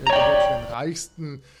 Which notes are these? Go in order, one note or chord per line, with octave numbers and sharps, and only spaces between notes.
C#5 D5 G5 A#5